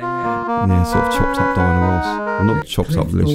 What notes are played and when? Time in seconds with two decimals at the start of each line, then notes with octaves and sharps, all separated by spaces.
0.01 F4
0.24 A#3
0.47 A#3
0.69 A#3
0.92 B4
1.14 C#4
1.37 B4
1.59 F#5
1.81 D#4
2.04 G#3
2.26 A#4